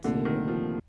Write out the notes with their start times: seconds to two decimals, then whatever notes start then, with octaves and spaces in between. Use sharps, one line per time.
0.04 C2 A#2 D3 A3
0.25 D#3
0.48 F3